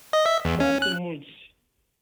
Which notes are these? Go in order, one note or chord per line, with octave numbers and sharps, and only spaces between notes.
D#5
E5
E2
C#4
F#6